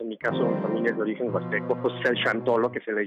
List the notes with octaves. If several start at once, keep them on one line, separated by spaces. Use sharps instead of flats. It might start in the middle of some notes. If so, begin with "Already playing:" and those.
D3 D#3 F3 G3 A3 C4
B2 F3
G#2 B2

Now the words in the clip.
En mi caso, mi familia es de origen huasteco, pues el chantolo, que se le